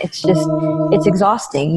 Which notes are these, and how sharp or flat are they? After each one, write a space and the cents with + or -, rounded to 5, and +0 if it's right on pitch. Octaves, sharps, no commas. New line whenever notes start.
D#3 +0 E4 +0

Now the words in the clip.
It's just it's exhausting.